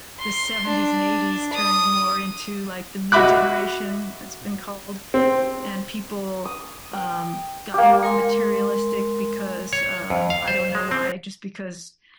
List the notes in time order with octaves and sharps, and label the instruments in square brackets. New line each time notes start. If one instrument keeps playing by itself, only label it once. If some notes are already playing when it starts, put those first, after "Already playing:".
[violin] C6
D4
D#6
[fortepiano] F#4 D#5 E5 B5 D6 F#6
C4
[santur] D#6
G5
A#3 G4
[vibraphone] G#3 A#4 G#5 C6
[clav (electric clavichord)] C#5
F2
F5
C5
G#3
C4